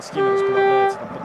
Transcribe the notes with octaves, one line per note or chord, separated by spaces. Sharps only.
G4
G4